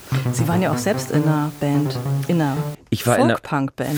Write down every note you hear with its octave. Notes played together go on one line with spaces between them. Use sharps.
C3
B2
A#2
A2
B2
C3
D3
C#3
C3
B2
C#3
D3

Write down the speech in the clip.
Sie waren ja auch selbst in einer Band, in einer ich war Folk-Punk-Band.